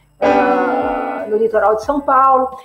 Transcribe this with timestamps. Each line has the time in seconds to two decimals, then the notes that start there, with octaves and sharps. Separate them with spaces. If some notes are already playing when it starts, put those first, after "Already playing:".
0.22 B3 C#4 D4 B4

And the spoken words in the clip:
uh, no litoral de São Paulo.